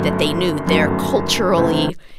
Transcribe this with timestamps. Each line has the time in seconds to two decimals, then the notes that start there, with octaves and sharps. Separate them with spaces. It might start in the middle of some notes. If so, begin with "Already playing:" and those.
Already playing: G1 F#2 D#3 F#3 A3
0.67 G1 F#2 D#3 F#3 A3
1.56 C#2 C3 E3 A3 C4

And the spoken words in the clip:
that they knew. Their culturally